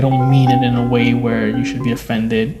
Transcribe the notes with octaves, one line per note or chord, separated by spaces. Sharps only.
G5
F#4 B4
F#5
C#4 G5
F#4 B4
C#4
F#4 B4
C#4
F#4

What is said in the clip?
don't mean it in a way where you should be offended.